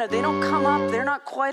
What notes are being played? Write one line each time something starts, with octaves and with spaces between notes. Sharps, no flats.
G2 C#5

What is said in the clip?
of they don't come up. They're not quite